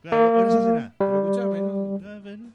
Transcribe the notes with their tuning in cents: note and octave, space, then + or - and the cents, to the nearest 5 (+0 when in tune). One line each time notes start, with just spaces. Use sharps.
A#3 -25
G3 +5